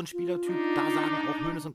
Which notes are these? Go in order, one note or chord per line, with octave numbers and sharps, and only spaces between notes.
F4
D4 D#4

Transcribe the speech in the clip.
ein Spielertyp, da sagen auch Hönes und